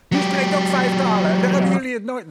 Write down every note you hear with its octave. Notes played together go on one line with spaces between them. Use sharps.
F#3 G4